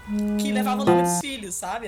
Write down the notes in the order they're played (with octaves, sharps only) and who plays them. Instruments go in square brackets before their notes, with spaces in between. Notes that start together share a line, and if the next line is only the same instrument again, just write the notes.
[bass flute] G#3
[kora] F3